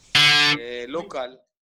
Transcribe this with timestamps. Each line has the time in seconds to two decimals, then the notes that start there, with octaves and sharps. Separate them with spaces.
0.16 D3